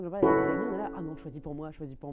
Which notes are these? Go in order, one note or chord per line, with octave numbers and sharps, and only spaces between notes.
C#4 E4 F#4 A4 B4